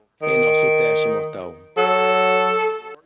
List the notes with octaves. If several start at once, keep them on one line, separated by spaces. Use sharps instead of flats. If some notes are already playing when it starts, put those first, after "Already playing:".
D#3
F#3 A4